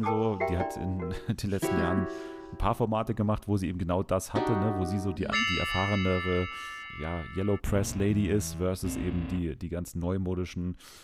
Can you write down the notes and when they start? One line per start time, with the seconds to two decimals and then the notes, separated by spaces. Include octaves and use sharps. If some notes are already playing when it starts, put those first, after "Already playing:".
0.03 A#4 G5 A5 C6 D6 D#6
0.40 F#4 G4 A#4 E5 G5 A#5
0.60 D4 E4 D5 G5 A#5 C6
0.99 F#4 A#4
1.62 E4 F#4 G4 C#5
4.35 D4 D#4 F#4 G4
5.32 D6 E6 A6 C7 C#7 F7
7.65 D#1 G#1 C#2 A#2
8.09 E2
8.82 A#1 F#3 C4